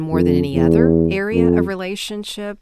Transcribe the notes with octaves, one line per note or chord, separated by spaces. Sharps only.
F2
E2
F2